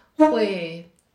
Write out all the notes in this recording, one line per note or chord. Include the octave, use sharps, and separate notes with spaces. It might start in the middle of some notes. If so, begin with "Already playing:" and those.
D#4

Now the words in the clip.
会，